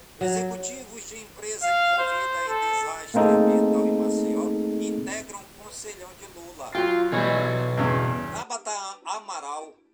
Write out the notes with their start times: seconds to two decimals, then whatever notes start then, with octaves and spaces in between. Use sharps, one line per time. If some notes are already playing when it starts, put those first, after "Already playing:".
0.21 F#3
1.63 F5
1.98 C5
2.48 A4
3.14 A3 A#3 C4 D#4 G#4 A4
6.75 F#3 F4 G5
7.12 B2 E3 G3 C#5
7.77 E2 G2 C#3